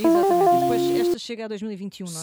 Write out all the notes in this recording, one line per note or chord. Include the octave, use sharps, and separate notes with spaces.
E4
F4
G4
F4
G4
F4
F4